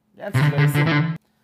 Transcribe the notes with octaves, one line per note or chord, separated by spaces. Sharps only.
C3
D3
D3
D3
E3
D3